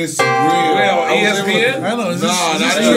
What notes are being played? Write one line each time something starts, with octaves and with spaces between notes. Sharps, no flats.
A#3 G4 C5